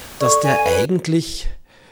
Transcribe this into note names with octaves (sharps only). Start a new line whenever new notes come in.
A4 D5 C#6
G#5
B4